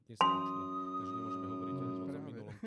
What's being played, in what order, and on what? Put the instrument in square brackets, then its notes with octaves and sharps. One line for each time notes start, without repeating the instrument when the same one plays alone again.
[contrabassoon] F#2 [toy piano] C6 [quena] D#6